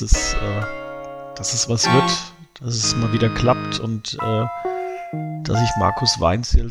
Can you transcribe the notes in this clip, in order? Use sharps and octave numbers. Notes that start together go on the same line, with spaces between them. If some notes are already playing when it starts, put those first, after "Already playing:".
C#3 B3 D#4 C#5 E5
F5
A2 F3 C#4 G4 G5 A5 C#6
G#2 D#3 D#6
F5 B5 E6
F#4
D#3
F5 A5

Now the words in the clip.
es, äh, dass es was wird, dass es mal wieder klappt und äh, dass sich Markus Weinzel